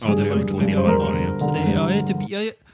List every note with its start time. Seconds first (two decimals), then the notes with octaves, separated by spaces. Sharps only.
0.08 G2 G#4
0.35 G2
0.61 G2
0.77 C5
0.87 G2 A#4
1.14 D3
1.41 D3
1.67 G2
1.94 D3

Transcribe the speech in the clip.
så Ja, den är över två timmar var den ju. Så det, Mm. jag är typ, jag